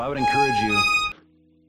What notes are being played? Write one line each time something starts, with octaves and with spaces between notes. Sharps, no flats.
G#5
D#6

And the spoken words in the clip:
I would encourage you